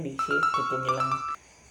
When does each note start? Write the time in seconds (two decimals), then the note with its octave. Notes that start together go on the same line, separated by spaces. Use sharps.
0.19 E6
0.31 F6
0.43 E6
0.54 C#6
0.89 D6
1.00 E6
1.12 D6